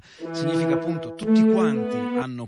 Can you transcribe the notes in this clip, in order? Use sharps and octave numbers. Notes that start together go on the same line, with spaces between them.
E3
A3
B3